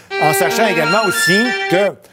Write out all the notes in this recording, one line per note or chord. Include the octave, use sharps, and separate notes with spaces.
G4
A#3
F6
A6
G4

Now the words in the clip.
en sachant également aussi que